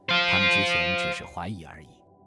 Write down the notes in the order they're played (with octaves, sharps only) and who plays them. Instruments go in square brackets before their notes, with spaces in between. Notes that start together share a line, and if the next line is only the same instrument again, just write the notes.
[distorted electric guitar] C5 F5